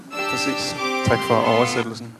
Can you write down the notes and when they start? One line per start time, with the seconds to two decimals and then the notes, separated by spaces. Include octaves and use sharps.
0.12 D4 G4 E6
0.77 C4 G4 D6
1.10 C6
1.41 B3 F4 A4 C6